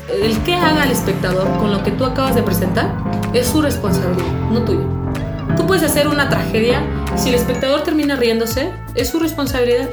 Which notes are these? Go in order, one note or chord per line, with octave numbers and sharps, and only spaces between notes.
G1
G2 F3 C4
G1
G2 F3 C4
G#1
G#2 F3
G#1
G#2 F3
F1
F2 C3
F1
F2 C3
G#1
G2 E3 G3
G#1
G2 E3 G3
C#2
C3 F3 G#3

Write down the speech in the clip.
El que haga el espectador con lo que tú acabas de presentar es su responsabilidad, no tuya. Tú puedes hacer una tragedia y si el espectador termina riéndose, es su responsabilidad.